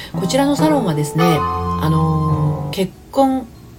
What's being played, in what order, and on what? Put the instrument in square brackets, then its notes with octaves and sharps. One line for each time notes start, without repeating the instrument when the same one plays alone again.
[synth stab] E3 [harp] C4 D#5 A#5
[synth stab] E3 [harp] A4
[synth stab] A4 F#5 D#6 [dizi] D6
[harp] F2 C7 [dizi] C6
[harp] G1